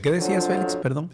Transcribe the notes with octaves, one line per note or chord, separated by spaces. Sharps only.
F2 D3 F3 F#3